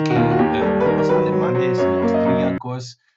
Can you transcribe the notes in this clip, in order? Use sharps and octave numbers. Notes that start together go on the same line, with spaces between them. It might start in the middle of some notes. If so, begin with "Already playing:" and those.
Already playing: D#3
F#4
D#2 F4
F#4
D#2 G4
G3 A4
B4
D#3 A#4
A#4
F#3 B4
F#3
C5
F#3
F#2 C#5
A#3
D#5
F#2